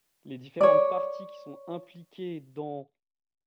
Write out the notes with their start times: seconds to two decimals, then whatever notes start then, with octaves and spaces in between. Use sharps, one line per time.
0.61 C#5 D5